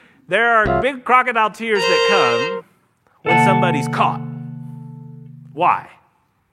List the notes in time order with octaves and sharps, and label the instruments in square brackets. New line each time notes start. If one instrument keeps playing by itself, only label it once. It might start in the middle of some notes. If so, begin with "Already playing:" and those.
[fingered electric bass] C2 [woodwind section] F#3 G#4 E5 [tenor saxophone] F4
[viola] A#4 [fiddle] C5 A#5
[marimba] C3 D#3 A#3 [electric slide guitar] A4 F#5 A5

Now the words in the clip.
There are big crocodile tears that come when somebody's caught. Why?